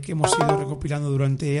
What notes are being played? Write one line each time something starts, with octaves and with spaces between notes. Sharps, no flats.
F#3
A#4
A#3
G3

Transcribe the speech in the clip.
que hemos ido recopilando durante